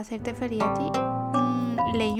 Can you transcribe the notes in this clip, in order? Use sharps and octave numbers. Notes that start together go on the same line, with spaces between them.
G#1 D#2 B3
A1 D3 G3 C4 A5 C#6
A#2 F3 C4
D4 C#5 D6
F1 E2 G#2 F5 B5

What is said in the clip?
hacerte feliz a ti Leí